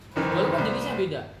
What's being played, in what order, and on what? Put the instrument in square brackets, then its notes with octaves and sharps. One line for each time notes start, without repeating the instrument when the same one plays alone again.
[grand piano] F#1 D#3 E3 [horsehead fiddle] B4 C5
[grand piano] C2